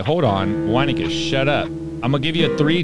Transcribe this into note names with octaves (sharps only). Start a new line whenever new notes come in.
D2 D#3 E3
D#3 G3 C4 A#4 B4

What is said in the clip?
hold on. Weinicke, shut up. I'm gonna give you a three,